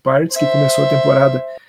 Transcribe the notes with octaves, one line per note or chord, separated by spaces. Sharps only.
C5 E5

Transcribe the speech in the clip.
Pirates, que começou a temporada